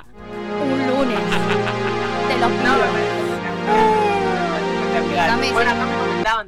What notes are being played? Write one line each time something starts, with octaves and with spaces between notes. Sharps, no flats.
A#2 F3 G#3 G#4
G4
F4
G4
G#3 G#4
G2 F3 A#3 A#4
G4
F4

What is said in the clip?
un lunes. Te lo pido. No, me parece espectacular. Me parece espectacular. Déjame bueno, decir- acá me comentaban